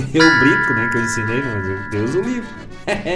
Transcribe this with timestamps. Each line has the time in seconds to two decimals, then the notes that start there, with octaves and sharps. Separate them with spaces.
0.20 B5 F6 F#6 G#6 A6 B6